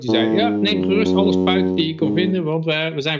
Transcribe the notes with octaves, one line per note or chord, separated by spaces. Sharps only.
A2
G#2
F#2
F#2
G#2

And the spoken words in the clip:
Die zei, ja, neem gerust alle spuiten die je kan vinden, want we, we zijn